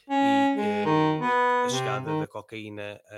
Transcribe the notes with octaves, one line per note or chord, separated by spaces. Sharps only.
C#4
G#3
D#3
B3
C3
D#3